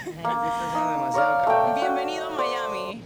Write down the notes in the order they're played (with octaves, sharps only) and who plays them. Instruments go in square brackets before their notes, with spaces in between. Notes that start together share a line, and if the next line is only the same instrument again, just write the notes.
[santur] A#3
D#4
A#4 C#5 D5 F5
A3 G5
F#4
C5 D5